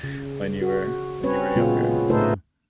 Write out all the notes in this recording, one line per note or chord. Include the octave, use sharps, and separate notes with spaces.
C#3
F#4
C4 C#4 B4 C#5
A#2 C#3 F#3 G#3 B3 F4
C#3 A3 D#4 A4 B4 C5